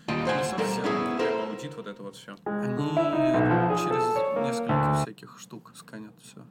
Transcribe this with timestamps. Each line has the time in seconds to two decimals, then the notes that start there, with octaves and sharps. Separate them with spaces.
0.08 D#2 G3 F4 D#5 G5 C6
0.27 C5 F#5 G#5 C6
0.58 G3 A4 A#4
0.84 B3 C#4 E4 G#4
1.19 A4 A#4 C5
2.46 G#3
2.77 D3
2.97 E4
3.13 D#4
3.34 B1
3.50 F3
3.70 G#4
3.91 A4
4.16 C#5
4.36 A#3
4.69 D2